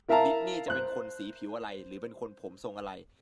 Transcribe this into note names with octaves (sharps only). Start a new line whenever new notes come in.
E4 A#4 E5 F5 A5 A#5
C5 F#6